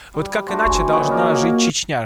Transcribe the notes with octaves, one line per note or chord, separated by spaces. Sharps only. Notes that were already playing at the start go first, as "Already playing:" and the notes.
G3
A3 D4 F#4 C6
E3 G#5
A#2 D#3 F#3 B3
C#4 A#4 D5 D#5
A#3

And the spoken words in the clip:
Вот как иначе должна жить Чечня?